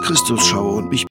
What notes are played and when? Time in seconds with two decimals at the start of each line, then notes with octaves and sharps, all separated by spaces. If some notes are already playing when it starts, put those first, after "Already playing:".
Already playing: F2 F3 D#6
0.16 B5
0.38 F2 F3 B5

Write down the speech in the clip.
Christus schaue und mich